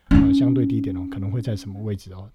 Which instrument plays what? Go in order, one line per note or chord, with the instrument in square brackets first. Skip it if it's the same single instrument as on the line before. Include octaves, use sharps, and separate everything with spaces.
[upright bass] C#4 D#4